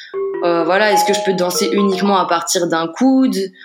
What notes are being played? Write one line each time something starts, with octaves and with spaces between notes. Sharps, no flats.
G4
F4
F#4
C5
G#5
D#5
D5
A#4
C6
F5
A#5
A#5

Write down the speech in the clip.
Euh, Voilà, est-ce que je peux danser uniquement à partir d'un coude?